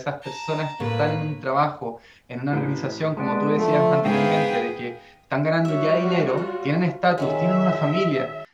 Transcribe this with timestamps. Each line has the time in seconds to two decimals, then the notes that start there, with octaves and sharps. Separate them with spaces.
0.22 A5 A#5
0.80 A2 A#3 B4
2.53 A1
3.17 G#3 B3 D4
3.58 F3 A3
4.05 G#2 B3 G#4 F5 G5
5.65 G3 F#4 C#5 E5
6.38 F4
7.18 D#3 F#3 G#3 E5